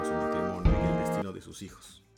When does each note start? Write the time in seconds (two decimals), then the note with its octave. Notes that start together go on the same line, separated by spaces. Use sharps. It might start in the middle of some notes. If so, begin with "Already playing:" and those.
Already playing: A#3 D#4 G4
0.65 E3 A#3 D#4 G#4 C5